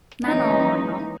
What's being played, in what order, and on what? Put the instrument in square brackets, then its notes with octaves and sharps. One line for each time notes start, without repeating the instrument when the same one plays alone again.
[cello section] E3 G#3 A#3 C#4 D#4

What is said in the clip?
น่านอนเนาะ